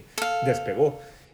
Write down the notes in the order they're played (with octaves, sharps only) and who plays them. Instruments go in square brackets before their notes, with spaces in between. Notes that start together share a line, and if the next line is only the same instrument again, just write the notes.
[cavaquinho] A4 F5